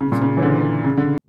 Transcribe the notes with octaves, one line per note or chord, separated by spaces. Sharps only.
C#3
A#2
C#3
E3
D3
C#3
D3